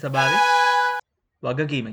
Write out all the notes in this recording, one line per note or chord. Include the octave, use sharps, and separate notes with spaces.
B4 G#5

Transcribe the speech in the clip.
සභාවේ වගකීම